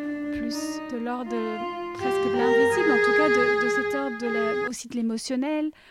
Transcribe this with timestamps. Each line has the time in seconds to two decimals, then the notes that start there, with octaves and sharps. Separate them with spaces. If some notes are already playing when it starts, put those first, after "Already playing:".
Already playing: D4
0.52 D#4
1.26 F4
2.00 G4
2.37 A#4
2.75 G#4
4.24 G#4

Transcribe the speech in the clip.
plus de l'ordre presque de l'invisible, en tout cas de, de cet ordre de aussi de l'émotionnel.